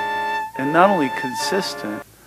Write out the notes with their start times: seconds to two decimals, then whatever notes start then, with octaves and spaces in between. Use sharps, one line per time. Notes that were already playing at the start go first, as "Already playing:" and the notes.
Already playing: G#2 G#3 D4 F4 A5
0.56 C#3 F3 G#3 A5
1.39 C#3 G#3 D4 F4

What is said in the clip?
And not only consistent,